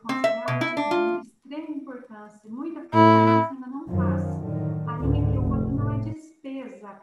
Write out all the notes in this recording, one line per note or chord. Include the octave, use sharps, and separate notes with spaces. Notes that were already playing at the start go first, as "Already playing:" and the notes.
C4
E5
B2
E4
D4
F4
A2 E4
F#2 D#3 F3
A2 D3 D#3
C#2 G#2 D3
F1 D2
A2